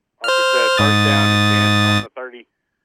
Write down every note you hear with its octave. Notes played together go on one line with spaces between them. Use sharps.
C5 F6
G#2 D#6 A6